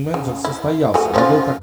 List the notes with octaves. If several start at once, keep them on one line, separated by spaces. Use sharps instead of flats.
C#3
E4
A3 F#4 G#4
F3 C#4 F4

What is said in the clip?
менеджер состоялся. Бодро как